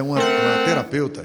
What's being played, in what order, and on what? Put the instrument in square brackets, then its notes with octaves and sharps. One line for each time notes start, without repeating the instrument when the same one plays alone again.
[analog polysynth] A3 F#5 [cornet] C4 [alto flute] A#4